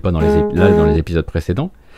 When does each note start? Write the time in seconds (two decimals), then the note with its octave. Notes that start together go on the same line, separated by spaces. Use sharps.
0.21 G#3
0.58 G#3